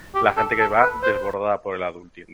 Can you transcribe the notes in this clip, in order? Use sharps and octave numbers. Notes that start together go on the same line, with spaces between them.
G4
A4
A4
B4
C5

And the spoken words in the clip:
la gente que va desbordada por el adulting.